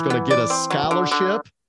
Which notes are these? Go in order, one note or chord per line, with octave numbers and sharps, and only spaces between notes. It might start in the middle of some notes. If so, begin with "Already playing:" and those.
Already playing: E3
B3
D5
C4
F#3
D3
D3